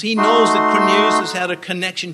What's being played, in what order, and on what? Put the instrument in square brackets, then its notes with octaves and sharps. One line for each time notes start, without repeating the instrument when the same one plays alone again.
[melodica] A3 D#4 F#4 C6